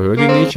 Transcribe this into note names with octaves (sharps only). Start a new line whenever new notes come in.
A#3
C#3 C4